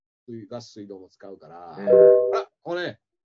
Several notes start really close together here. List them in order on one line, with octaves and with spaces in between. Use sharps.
D#5 B4 G4